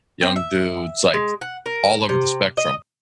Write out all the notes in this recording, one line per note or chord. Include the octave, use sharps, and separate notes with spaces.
C4
E5
G#3
F#5
A#4
C3
D#5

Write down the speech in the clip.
young dudes, like all over the spectrum.